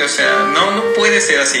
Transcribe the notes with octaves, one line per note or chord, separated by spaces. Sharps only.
G4
A#4